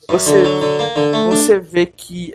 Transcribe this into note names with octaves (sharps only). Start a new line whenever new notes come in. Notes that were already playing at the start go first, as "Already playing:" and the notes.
F#2
D3
F#3
D3
A#3
D3
A3
D4